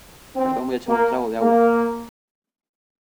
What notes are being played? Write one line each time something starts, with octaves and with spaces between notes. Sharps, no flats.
C4
A#3
A#3